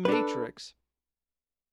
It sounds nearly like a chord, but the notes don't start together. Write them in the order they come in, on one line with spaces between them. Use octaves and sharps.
B4 D4 A4